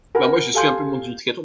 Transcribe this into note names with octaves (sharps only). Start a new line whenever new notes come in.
A#4 F#5 G#5 B5
G4 A4 F5 G#5 C6 G6